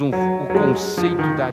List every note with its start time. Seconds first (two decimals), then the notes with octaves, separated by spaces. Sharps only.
0.12 F#3
0.50 F#3
0.55 G#3
0.98 F3
1.19 D#3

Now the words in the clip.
um, o conceito da